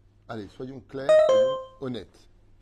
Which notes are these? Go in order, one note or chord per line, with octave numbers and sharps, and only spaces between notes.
D#5
E5
C5